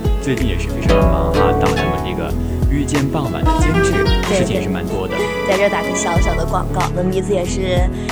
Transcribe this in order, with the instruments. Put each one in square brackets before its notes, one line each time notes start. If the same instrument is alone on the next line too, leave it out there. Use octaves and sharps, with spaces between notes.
[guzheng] E3 G3 C#4 E4 D#5
G2 A3 F#4 G4
B4 C#5 E5 F#5 G#5 A5
[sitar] D#4
F4
G4
G4
A#4
F3
[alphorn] B4 [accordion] B5 D6
[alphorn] G#3
A3